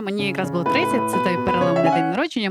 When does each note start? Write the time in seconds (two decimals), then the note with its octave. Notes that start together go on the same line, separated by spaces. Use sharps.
0.19 C#3
0.43 C#3
0.66 A2 B4
0.83 B4
0.90 A2
0.98 B4
1.13 B2 B4
1.37 B2
1.48 B4
1.61 C#3 C#5
1.76 E5
1.84 C#4 G#5
1.92 F#5